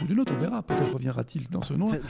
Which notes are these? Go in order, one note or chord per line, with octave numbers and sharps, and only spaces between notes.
F#3 B3 E4
D3 F3 G#3 C4 D#4 F#4